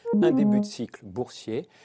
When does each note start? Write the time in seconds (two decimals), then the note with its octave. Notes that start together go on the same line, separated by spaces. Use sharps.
0.05 A#4
0.13 G#3
0.22 F4
0.31 C4
0.39 G#3